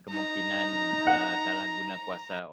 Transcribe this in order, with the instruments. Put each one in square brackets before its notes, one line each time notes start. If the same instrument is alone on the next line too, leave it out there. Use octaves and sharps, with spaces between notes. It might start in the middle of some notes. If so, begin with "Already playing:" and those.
[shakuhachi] D#4 [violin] A#5
[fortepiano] F#5